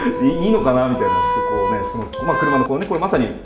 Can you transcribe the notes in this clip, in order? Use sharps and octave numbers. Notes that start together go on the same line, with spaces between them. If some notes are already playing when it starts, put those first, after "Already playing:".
Already playing: B4
B4
C5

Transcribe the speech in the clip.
いいのかなみたいなってこうねその、まあ、車のこうねこれまさに